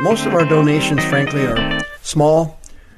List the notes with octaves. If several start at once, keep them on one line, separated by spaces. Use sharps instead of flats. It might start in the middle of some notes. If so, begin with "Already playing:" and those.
Already playing: C5
D3 A3 C4
D#3 A3 C4 C5
D#3 G3 C4
D#3 F#3 C4 D#5
D5
D#3 G3 C4 D#5
D#3 A3 C4 D5
D5